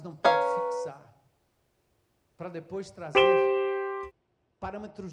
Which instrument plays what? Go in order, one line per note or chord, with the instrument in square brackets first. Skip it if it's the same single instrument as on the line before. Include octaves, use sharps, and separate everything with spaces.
[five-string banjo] C#4 C#5 F5 [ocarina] B4 [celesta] A#5
[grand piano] G4 C5 D7 E7 G7